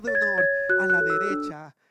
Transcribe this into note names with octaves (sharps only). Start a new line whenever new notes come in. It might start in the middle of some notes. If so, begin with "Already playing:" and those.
C#5 A6
G#6
A6
C#5 G#6
F#4 F#6
F#6
A4
E6
D4